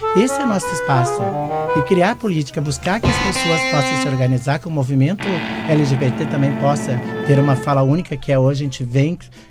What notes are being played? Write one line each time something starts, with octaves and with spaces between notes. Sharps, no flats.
A4
C#4
B4
F4
G#4
G3
D3
D#3
B4
F3 B3
C4
B1 A2
A3
A4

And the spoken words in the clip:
Esse é o nosso espaço e criar política, buscar que as pessoas possam se organizar, que o movimento LGBT também possa ter uma fala única, que é hoje a gente vem